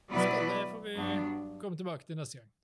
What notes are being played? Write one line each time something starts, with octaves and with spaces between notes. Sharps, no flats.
B2 F#3 B3 E4 B4 D5
G2 F#3 B3 D4